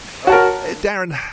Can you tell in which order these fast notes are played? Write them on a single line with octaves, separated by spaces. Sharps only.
C#5 F#4 A5 A#4